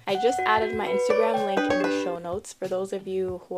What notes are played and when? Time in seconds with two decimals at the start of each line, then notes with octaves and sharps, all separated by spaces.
0.15 F#5
0.39 F#4
0.62 F#4
0.87 B4
1.10 C#5 D5
1.34 G5
1.57 D4 B4
1.70 C#5
1.80 G4 B4